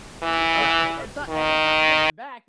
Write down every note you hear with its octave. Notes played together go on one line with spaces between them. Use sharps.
E3
D#3